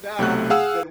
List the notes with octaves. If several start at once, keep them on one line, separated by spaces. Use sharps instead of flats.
B1 C3 A3 F#6
G#4 F5 F#5 E6